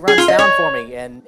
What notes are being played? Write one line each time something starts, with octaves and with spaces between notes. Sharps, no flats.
G#4
F4
D#5
C#5